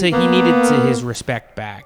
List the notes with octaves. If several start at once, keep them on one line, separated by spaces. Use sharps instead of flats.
A#3 B3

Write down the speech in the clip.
To, he needed to his respect back.